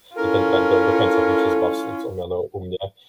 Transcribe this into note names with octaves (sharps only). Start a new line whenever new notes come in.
C#4 E4 F4 A4 A#4